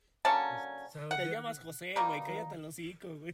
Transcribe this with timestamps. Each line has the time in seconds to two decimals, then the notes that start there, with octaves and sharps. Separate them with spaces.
0.25 D3 F#3 A#3 C#4 A5
1.11 F#5
1.96 B2 G3 A#3 D#4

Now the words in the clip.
O sea, Te de- llamas José, güey. Cállate el hocico, güey.